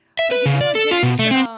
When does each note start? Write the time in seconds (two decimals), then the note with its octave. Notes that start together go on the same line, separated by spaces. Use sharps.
0.19 E5
0.31 B4
0.46 C#3
0.61 D5
0.75 A4
0.91 F4
1.03 B2
1.19 A3
1.31 C4